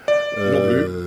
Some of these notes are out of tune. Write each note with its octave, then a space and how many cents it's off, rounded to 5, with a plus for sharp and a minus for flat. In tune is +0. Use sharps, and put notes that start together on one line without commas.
D5 +10